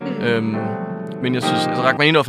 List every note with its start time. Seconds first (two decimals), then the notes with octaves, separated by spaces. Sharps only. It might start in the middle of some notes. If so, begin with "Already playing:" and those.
Already playing: D3 F#3 A#3
0.09 G3
0.20 G#3
0.30 G#3
0.41 G3
0.53 B2 F#3 G3 A3 C4
0.75 F3
0.90 D#3
0.97 E3
1.09 D#3
1.20 D3
1.32 C#3
1.42 C3 F3 A#3 D#4 G4
1.65 A#2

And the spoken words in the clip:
Mm. Øhm, men jeg synes, altså Rachmaninoff